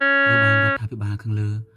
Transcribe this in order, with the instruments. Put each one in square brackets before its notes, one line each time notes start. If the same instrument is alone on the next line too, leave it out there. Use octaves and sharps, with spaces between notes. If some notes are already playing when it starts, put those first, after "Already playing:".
[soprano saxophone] C#4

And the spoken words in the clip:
ត្រូវបានរដ្ឋាភិបាលខាងលើ